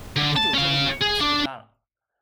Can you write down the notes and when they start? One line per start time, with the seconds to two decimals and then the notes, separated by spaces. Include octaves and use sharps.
0.16 D3
0.37 A5
0.54 C#4 F5
1.01 G#4
1.20 D4